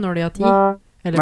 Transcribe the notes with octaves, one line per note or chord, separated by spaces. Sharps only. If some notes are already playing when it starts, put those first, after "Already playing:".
G3